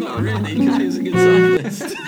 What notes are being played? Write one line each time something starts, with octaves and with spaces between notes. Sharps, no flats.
G#2
B3 C#4
A#2 F3 F#4